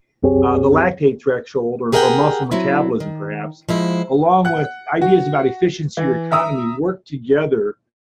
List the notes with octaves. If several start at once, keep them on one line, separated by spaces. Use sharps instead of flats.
C2 F#2 C4 G4 G#4 C#5
G4 G#4 A#4 D5 F#5 G5
F#3 C4 E4
D#3
F3 G#3 E4 C5
F#5 F#6
F#4
E3
E5 A#5 D#6 E6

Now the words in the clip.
uh, the lactate threshold, or, or muscle metabolism, perhaps, along with ideas about efficiency or economy, work together